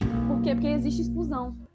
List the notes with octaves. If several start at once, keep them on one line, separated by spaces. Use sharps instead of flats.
B1 A#3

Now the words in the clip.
Por quê? Porque existe exclusão,